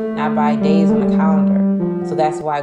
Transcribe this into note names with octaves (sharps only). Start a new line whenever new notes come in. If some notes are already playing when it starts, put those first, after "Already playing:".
Already playing: A3
G3
A3
G3
F3